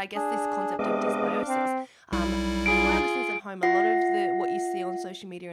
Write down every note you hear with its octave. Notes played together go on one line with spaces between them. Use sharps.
D4 G#4
C3 G#3 B3 D4 D#5 F5 D6
C4
B1 G3 E4
F4 G#4 D7
F4 E5 F#5 A#6 C7